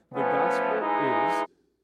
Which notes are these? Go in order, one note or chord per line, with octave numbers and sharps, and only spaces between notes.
E3 F3 A3 B3 C#4
E3 G#3 D#4 E4